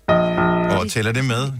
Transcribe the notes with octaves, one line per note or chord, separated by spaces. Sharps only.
A#1 D#5
A#1